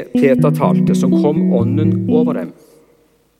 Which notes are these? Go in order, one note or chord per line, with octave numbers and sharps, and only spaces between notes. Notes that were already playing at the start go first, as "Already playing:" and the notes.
B3
D#3
F#3
F#3
E4
F#3
A2
F#3
B3